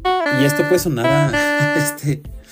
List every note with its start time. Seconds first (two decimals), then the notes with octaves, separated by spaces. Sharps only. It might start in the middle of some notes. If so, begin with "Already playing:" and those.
0.05 F#4
0.21 E4
0.25 D4
1.04 E4
1.33 D4